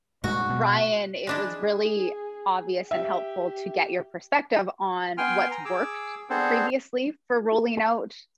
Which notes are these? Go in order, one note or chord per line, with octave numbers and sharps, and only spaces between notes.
G2 A#2 G#3 F#4
B2
G#3 D4 E4 G#4
G4 E5
B3 G5 G#5 C6 F6
A#5
G#4 D6 E6
B3 C4 D4 G#4 A4 C5